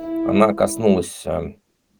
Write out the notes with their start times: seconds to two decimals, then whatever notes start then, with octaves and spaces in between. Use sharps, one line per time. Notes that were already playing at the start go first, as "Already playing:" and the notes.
Already playing: E2 E3 A#3 E4
0.54 E4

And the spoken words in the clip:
Она коснулась а,